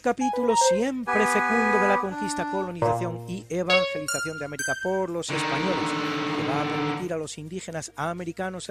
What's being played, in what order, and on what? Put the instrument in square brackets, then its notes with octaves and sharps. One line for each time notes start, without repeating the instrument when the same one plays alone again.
[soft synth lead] G#5
B4
A#5
C5
[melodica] B3 G4 B4 G#5
D4
[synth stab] A#2
C#5
F6
G6
[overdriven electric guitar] D3 D#3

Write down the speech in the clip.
capítulo siempre fecundo de la conquista, colonización y evangelización de América por los españoles, que va a permitir a los indígenas americanos